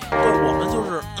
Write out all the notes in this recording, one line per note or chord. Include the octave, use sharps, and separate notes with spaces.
D#2 A#3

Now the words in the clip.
对我们就是